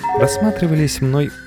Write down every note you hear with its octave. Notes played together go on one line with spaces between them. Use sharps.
A#5
F#5
G#4
C#5